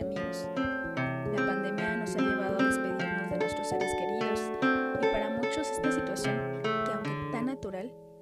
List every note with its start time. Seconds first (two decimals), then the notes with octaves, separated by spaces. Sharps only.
0.16 F3
0.56 C4
0.97 C3
1.38 C4
1.78 F3
2.18 C4
2.59 C4
2.99 F3
3.40 A4
3.81 A4
4.21 A3
4.62 C4
5.03 A4
5.43 A4
5.84 C4
6.24 C3
6.64 A3
7.05 D3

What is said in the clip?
amigos. La pandemia nos ha llevado a despedirnos de nuestros seres queridos y para muchos esta situación, que aunque tan natural,